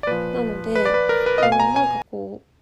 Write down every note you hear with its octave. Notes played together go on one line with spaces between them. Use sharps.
D5
A#2 F3 B4
B4
D5
B4
A#4
B4
D#5
B2 F5
G#5
A#5
G#5